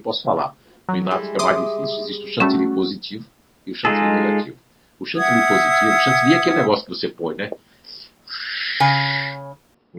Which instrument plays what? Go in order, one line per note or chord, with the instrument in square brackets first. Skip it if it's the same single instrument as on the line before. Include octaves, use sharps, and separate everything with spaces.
[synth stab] F#3
[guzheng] G3 G#3 E4
[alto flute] E5 [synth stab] C6 D6 D#6
[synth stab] F#3 G3 A3 [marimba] C#4 [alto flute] F#4
[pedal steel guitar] G#3 D#4 F4 G#4 A4
[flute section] E5 F#5 D#6 G#6
[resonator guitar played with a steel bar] C#3 G#5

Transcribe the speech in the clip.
posso falar. No inato fica mais difícil. Existe o chantilly positivo e o chantilly negativo. O chantilly positivo, chantilly é aquele negócio que você põe, né? O